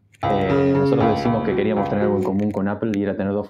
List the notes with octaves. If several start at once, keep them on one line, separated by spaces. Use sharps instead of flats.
C#2
C#3
C#3
C#2
C#2
F#3
C#2
F#3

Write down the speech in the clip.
Eh, nosotros decimos que queríamos tener algo en común con Apple y era tener dos